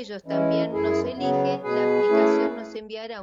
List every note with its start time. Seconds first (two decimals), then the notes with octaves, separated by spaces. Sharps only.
0.26 E3 G#3 C#4 E4
0.72 F#2 E4 G#4
1.17 C#3 F#3 B3
1.63 B2 G#4 B4
2.09 A3 C#4 E4